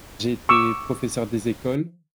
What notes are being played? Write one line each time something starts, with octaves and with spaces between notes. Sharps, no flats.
C#6 D6 E6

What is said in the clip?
J'ai été professeur des écoles,